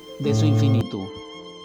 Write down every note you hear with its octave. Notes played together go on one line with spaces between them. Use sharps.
A2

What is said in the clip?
de su infinitud.